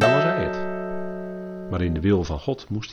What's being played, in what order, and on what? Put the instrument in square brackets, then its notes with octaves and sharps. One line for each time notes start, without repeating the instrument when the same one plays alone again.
[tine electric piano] F#3 D#5 G6 [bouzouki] A4 E5